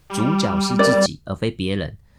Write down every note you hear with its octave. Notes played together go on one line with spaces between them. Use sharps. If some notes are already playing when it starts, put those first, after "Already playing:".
G3
G3 D5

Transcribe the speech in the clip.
主角是自己，而非别人。